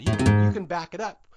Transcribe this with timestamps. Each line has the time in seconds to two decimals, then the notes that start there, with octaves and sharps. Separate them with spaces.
0.06 A2
0.13 G#2
0.19 C3
0.26 G#2